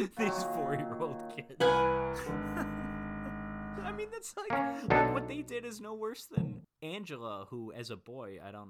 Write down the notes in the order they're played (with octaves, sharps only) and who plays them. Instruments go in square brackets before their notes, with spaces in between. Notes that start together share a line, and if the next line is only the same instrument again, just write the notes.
[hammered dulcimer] A#2 D#3 F#3
[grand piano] C2 E3 F6 [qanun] B4 F#5 G#5
[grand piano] G#1 D3
[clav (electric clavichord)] A#3 C#4
B1 D3 D4 D#4 A4